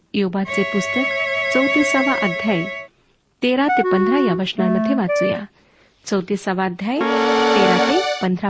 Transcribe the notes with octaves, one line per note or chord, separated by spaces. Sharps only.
C#5 E5
F#5
F#4
A3
D5
A#3 C#4 A4 D5 F#5